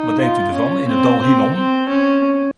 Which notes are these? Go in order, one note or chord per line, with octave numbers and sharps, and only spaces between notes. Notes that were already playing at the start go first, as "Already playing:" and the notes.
Already playing: D#4
F4
C#4
C4
C4
C4
C#4